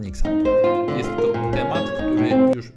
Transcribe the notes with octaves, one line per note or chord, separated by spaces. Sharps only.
D#4
C5
F4
D3
F4
A#4
A#2
C#4
C#5
D#4
A2
C4